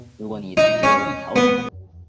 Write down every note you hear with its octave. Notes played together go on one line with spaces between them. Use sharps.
D#4
C#4
B3